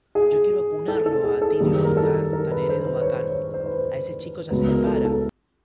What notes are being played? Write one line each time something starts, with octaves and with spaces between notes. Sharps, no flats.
G#4
A4
A4
G#4
A4
F#2 D#3 G3 A#3 G#4
A#4
A4
A#4
B4
C5
B4
C#5
C5
C#5
C5
B4
C5
C#2 C#3 F#3 B3 B4
A#4
A4
A4